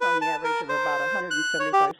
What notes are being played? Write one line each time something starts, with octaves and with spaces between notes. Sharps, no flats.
B4
A5
A#4
C5
F#6
C#5
G4